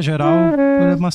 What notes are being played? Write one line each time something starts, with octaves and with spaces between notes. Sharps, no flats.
E4
D4
C#4